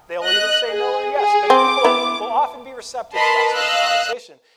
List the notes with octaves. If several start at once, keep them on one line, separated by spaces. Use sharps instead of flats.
D#5 F#6
G#4
G#4
C4 D6
B3 E4
A#4 B4 D#5 A5 B5 C6
D#5 F5 E6 F#6